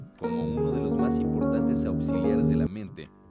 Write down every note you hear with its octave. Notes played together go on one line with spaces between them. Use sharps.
A#3 A#4
D#2
D#3 G#4
C#4 F#4
A#3
F#4
D#2
D#3
C#4
A#3
D#2
D#3
C#4
A#4
A#3 G#4
D#2